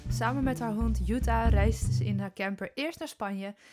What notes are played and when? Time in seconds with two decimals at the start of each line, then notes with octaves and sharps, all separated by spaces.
0.06 B2 A3
0.43 D#3 E4
0.81 B1 F2
1.21 C2
1.45 C2 F#2
1.82 G2 B2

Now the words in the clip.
Samen met haar hond Utah reisde ze in haar camper eerst naar Spanje